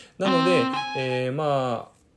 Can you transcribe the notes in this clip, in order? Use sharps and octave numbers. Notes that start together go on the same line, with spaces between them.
C4
G#5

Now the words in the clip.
なので、えーまあ、